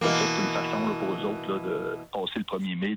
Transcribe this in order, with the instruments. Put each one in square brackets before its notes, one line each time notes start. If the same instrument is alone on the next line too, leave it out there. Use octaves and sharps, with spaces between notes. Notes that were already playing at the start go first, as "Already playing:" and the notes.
[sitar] B2 E3 A#3